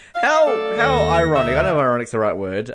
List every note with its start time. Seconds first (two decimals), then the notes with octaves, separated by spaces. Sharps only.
0.15 F5
0.47 F#2 A3 A4 D5
0.78 D#2 A#6
1.36 D2 D#4 A4 E5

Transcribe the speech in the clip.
how how ironic. I don't know if ironic's the right word.